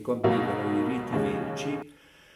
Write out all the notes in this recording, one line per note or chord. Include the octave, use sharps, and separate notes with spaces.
C#2 B2 F#3 A#3
D#2 C#3 G#3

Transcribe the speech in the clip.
compivano i riti vedici